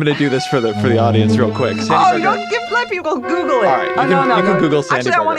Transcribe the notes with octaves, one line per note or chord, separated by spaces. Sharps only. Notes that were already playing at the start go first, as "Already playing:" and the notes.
F#5
G#2
A3
E6
F5
F4 F#4 C5